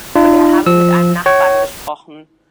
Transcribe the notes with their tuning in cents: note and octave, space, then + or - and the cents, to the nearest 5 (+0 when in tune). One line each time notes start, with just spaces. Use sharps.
D4 +35 F4 -40
F3 +0 E6 -20
C#5 +0 F#5 +45